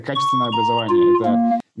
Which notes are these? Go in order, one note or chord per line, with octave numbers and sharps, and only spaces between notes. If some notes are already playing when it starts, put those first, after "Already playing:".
C#6
A#5
F4
A#3